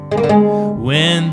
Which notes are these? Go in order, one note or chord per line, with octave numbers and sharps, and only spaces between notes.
G#3
A#3
D3
G#3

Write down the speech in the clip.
When